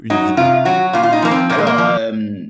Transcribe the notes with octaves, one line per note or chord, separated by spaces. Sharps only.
F#3 D#4
C3 F4
F#3 F#4
A#2 F4
F4
D#4
F3 A#3
C4
A#2 A#3
G#3
A#3
F3